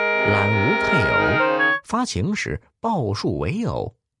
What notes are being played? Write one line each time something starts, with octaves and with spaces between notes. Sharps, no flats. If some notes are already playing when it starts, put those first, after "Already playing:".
Already playing: G#3 A#4
C3
C3
G#3
D#3
C#3 C5
C#5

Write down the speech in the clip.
懒无配偶，发情时抱树为偶，